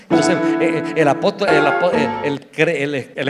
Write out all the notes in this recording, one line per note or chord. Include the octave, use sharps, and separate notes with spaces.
D3 E3 B3 E4 F#5
F4 G4 A4 C#5 F5
G#1 A#3 A4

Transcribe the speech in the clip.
Entonces eh, eh, el, apóstol, eh, el,